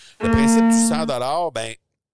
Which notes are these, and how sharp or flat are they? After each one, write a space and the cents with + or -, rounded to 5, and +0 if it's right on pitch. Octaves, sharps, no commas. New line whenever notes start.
A#3 -35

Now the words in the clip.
Le principe du 100 dollars, ben,